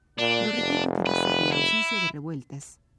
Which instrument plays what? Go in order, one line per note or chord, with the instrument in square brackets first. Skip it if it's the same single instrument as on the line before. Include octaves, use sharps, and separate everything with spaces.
[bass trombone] A#2 [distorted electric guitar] D4
[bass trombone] F1
[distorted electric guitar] B4
E4